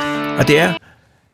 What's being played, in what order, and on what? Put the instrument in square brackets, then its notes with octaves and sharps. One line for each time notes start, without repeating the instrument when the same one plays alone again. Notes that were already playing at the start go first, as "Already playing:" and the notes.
Already playing: [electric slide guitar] D3 [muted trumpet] D4
[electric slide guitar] A3
E4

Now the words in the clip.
Og det er